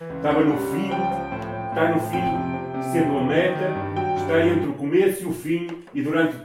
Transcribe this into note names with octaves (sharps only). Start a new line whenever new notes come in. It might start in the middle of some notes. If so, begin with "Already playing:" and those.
Already playing: E3
C#2
C#2 F#5
G3
C#2
F3 G5
F3
A2
A2
A2
F3
F2 G5
C3
C3
C3
F2
E3
D#3
D#3
G2
F#3 G5
G2
G2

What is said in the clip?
estava no fim, está no fim, sendo a meta, está entre o começo e o fim e durante